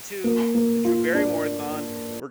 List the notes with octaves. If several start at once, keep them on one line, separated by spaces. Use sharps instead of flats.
A#3
A#3
F4
D4